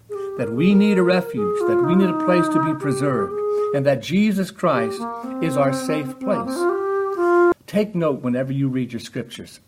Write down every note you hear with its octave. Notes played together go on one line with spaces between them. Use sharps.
G#4
G4
A#4
G#4
A#4
G#4
F4
D#4
F4
D#4
G4
G#4
G4
A#3
C4
C4
A#3
C4
F4
G4
F4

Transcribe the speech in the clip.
that we need a refuge, that we need a place to be preserved, and that Jesus Christ is our safe place. Take note whenever you read your scriptures.